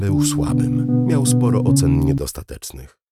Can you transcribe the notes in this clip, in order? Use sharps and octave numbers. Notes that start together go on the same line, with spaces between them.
D3 D4
B2 B3
B2 B3
B2 B3
C#3 C#4